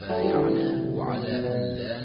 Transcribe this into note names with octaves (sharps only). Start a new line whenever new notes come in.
F#3 A3
E3 G3
D3 F#3
C3 E3
B2
B2
B2
B2